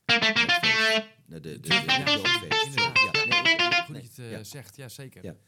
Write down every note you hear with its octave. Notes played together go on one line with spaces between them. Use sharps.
A#3
A3
A#3
F4
A3
A#3
C4
D4
F4
A4
A#4
C5
A4
F4
E4
F4
F4